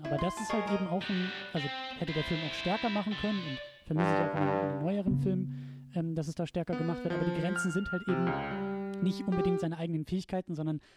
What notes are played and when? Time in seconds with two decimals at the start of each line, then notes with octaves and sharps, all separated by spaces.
0.05 E4
0.18 C6
0.37 A5
0.49 G#4 A#4 C#5 D#5
0.67 A#4 D#5
1.01 G3 F#4
1.57 C4
2.08 E4 C5
3.13 D5 C6
3.96 G2
4.33 G2
5.07 C#3 B3
6.73 B3
7.10 F3
7.56 F6
8.08 C3
8.27 C#2
8.51 G3
9.32 G4